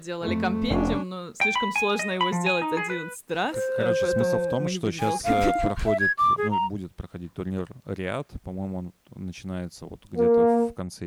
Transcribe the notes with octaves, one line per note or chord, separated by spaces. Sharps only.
F2 A3
F1 C#4 D4
G5
B5
G#5
D#5
B5
F3
G#5
D#4
G#4
B4
C5
G#5
F5
E5
G#6
D6
G#4
A#5
A#3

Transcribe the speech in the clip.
делали компендиум, но слишком сложно его сделать 11 раз. Короче, э, смысл в том, мы что сейчас компендиум. проходит, ну, будет проходить турнир Риад, по-моему, он начинается вот где-то в конце